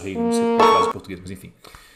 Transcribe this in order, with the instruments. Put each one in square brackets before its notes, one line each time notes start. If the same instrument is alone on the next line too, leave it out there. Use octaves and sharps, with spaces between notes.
[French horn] A#3
[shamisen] A4 A#4 [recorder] C#6